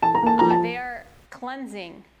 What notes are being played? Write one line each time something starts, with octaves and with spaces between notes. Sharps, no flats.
E3 A5
A#5
A#3 A5
F3 A#5
A5